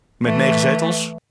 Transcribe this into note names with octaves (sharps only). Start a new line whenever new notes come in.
E3 A3